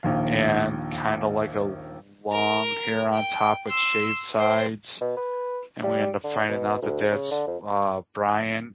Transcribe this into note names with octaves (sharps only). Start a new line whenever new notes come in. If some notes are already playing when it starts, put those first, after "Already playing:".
A#1 D#2 F5
A#4
G5
C6 E6
C5 G5
B2
B4
G3
D3
B2
D2
C#3
D3
F2